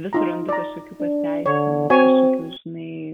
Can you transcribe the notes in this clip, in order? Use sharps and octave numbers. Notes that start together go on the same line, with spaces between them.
D#4 F4 A#5
D5 A#5
D4
D3 C#5
C4 F#4 C#5 G#5